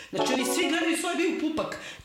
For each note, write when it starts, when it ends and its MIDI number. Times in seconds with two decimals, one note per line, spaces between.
0.19 0.35 62
0.19 0.35 66
0.19 0.35 69
0.19 0.35 73
0.19 0.35 76
0.19 0.35 80
0.39 0.62 61
0.39 0.62 66
0.39 0.62 71
0.62 0.75 61
0.62 0.75 77
0.81 0.95 64
0.81 0.95 73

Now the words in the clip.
Znači, oni svi gledaju svoj bio pupak,